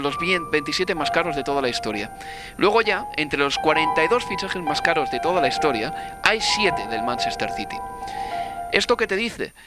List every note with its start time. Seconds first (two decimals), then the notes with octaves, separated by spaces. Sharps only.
0.11 D6
0.97 G5
1.02 F5
1.48 F5
1.93 G5
2.84 G#5
3.57 G5
3.66 G#5
3.76 B5
4.67 G5
5.13 F5
5.25 G5
5.36 F5
5.59 G5
6.40 G#5
6.49 B5
6.65 F5
6.72 G5
6.89 G5
6.95 F5
7.07 G5
7.18 F5
7.40 G5
7.71 B5
8.02 G5
8.09 G#5
8.17 G5
8.31 F5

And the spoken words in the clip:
los 27 más caros de toda la historia. Luego ya, entre los 42 fichajes más caros de toda la historia, hay 7 del Manchester City. ¿Esto qué te dice?